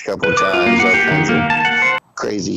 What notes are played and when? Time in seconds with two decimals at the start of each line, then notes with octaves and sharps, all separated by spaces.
0.24 B4
0.37 D6
0.54 F4
0.66 A#3
0.80 F#5
0.94 G4
1.11 D#3
1.29 A#3
1.50 A5
1.65 F#5
1.82 C5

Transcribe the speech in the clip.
a couple times. All kinds of crazy